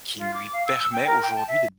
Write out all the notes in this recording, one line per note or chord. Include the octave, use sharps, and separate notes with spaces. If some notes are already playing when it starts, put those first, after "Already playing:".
F4
D6
F5
E6
E6
G5
A#4
G5
A5
E5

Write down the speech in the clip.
qui lui permet aujourd'hui d'être